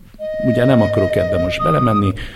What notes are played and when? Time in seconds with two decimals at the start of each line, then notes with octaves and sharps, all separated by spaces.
0.20 D#5
1.59 D#6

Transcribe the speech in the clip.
ugye nem akarok ebbe most belemenni.